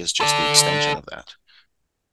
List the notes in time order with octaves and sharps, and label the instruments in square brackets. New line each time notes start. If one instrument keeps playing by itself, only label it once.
[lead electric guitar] A4 D5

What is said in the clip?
is just the extension of that